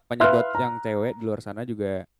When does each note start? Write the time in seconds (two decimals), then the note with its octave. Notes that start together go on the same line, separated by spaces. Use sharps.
0.20 B4 E5 F5 C6 F6 F#6
0.55 A#5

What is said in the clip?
penyedot yang cewek di luar sana juga